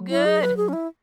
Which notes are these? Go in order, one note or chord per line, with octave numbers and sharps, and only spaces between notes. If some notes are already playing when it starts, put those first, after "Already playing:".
Already playing: F#3
E4
G#4
B4
G#4
C#4
E4